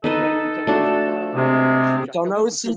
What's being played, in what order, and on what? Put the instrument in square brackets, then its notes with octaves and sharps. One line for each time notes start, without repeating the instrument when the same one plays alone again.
[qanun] D#4 B4 D#5 [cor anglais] A4
[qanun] A3 D4 F#4
[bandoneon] C3 [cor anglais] G#3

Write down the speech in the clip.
tu peux aller au tabac du coin, euh, acheter une Mais t'en as aussi.